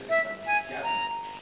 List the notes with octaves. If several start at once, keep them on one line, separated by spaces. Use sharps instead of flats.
E5
G#5
A#5